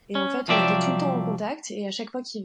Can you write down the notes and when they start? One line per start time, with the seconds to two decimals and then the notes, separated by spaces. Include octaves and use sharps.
0.15 C#4
0.48 C2 F3 F#3 D5 E5 G5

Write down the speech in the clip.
Et en fait, on était tout le temps en contact et à chaque fois qu'il